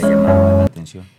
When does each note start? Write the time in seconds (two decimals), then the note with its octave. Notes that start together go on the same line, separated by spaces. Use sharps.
0.02 G#3 C#4 C#5
0.27 F#2 C#4 C#5